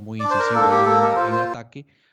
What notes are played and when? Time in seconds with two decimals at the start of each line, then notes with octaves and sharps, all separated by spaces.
0.20 D4 D5
0.30 C5
0.39 A#4
0.55 A#3 A4
0.71 G4
0.85 A#3 A4
1.01 A#4
1.16 F4 C5
1.32 C5